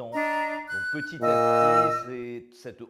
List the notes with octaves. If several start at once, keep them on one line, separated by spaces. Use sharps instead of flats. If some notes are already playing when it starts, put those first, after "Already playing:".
D4 D#5 A#5
F#6
A#2 D#5 E6